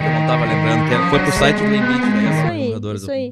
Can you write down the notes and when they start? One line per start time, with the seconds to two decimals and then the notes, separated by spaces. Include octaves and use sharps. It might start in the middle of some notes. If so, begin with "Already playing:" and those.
0.01 D#3
0.46 D#3
0.91 F3
1.13 F#3
1.36 G#3
1.58 G#3
1.81 B3
2.03 G#3
2.26 D#3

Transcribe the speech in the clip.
que eu não tava lembrando, que é- foi pro Isso. site do Enit, daí as Isso normas aí, isso.